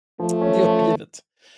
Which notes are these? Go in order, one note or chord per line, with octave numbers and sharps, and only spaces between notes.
F3 A3
C#4
F3